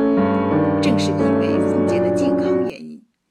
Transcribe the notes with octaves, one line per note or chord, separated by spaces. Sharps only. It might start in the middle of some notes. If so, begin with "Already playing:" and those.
Already playing: A3 C#4
G2
D#3 D4
G2
A3 C#4
D#4
F#3 D4
A#2 D4
A#2 C#4
F#4